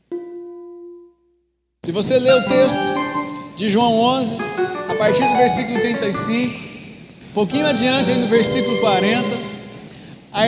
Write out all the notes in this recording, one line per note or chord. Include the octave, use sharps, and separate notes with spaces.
F4
F5
G3 D4
G4 G5 G#5
D4 C5 C6
G#4
F#4
D4
A4
B4
G#5
F#5
F5
A4
C#4
D4
A1 C4 D5 G5
G2 D3 F#3 F5
G2 A#3 G#4 C6
D4
G#3 C#5 F5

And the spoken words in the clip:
Se você ler o texto, de João 11, a partir do versículo 35, um pouquinho adiante, aí no versículo 40, a